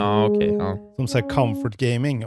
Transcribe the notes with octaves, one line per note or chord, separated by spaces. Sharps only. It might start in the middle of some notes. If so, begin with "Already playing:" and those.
Already playing: G#3
C#4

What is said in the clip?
Ja, okej. ja. Som så här comfort gaming.